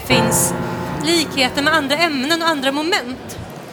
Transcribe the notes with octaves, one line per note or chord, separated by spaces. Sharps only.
F#1 F#2 B2 F3 A5 A6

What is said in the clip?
finns likheter med andra ämnen och andra moment?